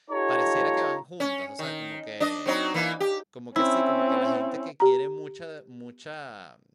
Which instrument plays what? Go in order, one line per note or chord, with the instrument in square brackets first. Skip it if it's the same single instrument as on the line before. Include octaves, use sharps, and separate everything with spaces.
[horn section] D#4 F4 G4 A4 C#5 A#5
[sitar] C#4
D#3
D4 D#5
F#3 C4 D#4
E3 A#3
G4
[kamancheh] C4 C#4 [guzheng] E4
[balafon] G4 A#5